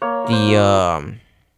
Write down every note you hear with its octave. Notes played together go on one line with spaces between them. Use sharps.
A#3 C#5
A#3
C5
F4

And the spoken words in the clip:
the um